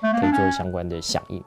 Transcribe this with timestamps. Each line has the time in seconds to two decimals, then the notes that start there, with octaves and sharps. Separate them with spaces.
0.03 A3
0.13 A#3
0.23 D4
0.33 C#4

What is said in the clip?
可以做相关的响应？